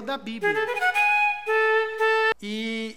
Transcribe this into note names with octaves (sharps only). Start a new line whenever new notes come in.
G#4
A4
B4
G#5
F#5
G#5
A4
A4